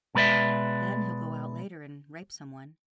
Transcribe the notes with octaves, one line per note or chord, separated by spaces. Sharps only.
B2 G#3 B4 D5 E5